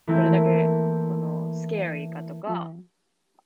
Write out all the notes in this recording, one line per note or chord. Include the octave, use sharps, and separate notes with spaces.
E3 A3 A#3 C4 E4